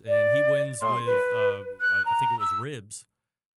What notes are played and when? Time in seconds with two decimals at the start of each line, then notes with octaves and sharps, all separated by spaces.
0.08 D5
0.82 C6
1.06 B4
1.81 F#6
2.06 A#5
2.40 E6